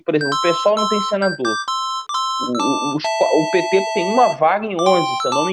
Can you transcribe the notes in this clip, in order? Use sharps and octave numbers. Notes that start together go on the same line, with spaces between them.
G6
C6 E6
C6 E6
G6
D6 G6
C6 E6
D6
C6 E6
E6
A5 D6
E5 A5
D6
G5 C6
E6
A5 D6